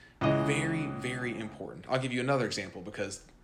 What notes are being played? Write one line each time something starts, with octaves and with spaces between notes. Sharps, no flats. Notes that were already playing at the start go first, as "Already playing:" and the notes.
C#2 E3 G#3 D#5 D#6